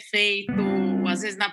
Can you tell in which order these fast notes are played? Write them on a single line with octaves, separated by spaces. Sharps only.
B3 G3 D4 F4 C4